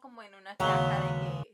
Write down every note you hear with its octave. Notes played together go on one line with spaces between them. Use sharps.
D#2 C#3 F#3 G#3 B3 B4 F5 G7